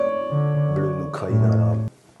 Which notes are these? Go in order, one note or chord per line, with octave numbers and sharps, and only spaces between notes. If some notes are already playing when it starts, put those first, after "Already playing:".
Already playing: C#5 D5
D3
A2